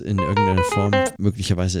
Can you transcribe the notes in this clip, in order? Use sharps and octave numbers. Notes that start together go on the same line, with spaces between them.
C5
A#4
B4
G#4
C4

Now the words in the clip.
in irgendeiner Form möglicherweise